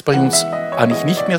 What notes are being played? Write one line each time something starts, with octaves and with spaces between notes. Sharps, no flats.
E3 G#3 B3 F#5
E5
D#5
C#5
E3 G#3 B3 D#5
D5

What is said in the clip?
ist bei uns eigentlich nicht mehr